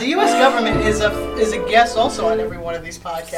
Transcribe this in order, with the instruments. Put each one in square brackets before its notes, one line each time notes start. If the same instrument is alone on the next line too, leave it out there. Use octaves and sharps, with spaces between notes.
[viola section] F3 B3 D4 F5
D3 G#3 D4 E5
D3 F3 G#3 C4 D5
G#3 C4 B4
D3 A3 C4 A4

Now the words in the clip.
The U.S. government is a is a guest also on every one of these podcasts.